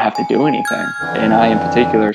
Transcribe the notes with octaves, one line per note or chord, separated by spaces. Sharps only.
G#5
F6 G#6
F2 D3 E3